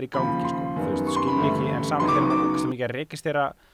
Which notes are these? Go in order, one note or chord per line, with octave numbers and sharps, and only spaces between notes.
D#2 C#3 F3 B5
C6
F#2 D#3 G3 B3
C#6
C6
B5
G1 G2 E3 A3 C#4
C#2 C#3 F#3 B3 D#4 C6
D6
C#6
D6